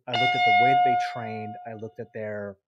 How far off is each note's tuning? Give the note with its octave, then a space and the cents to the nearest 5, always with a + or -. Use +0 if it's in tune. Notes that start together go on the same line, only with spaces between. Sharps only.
F5 +45